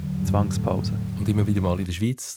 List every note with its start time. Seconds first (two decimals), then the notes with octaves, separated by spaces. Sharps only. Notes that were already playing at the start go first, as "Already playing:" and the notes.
Already playing: E2 D3 F#3
0.18 G2
0.52 A2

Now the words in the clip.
Zwangspause. Und immer wieder mal in der Schweiz.